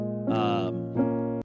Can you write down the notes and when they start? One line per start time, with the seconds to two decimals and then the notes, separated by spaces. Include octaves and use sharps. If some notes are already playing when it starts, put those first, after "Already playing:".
Already playing: A#2 G#3 D#5
0.27 A#2 F3 C#4
0.95 A#2 A#3 C#4